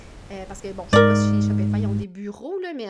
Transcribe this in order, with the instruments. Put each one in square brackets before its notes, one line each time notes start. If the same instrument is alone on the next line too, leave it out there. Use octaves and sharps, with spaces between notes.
[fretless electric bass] G#2 [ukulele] A#4 D5